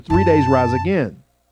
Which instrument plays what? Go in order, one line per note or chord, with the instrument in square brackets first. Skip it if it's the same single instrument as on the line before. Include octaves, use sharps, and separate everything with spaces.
[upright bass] F#2 F4 [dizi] A5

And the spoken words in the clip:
three days rise again.